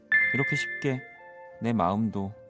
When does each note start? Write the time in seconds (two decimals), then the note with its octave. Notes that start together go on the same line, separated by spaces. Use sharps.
0.12 A6 C7